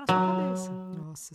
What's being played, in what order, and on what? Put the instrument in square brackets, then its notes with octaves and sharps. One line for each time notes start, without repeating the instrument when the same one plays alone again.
[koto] F#3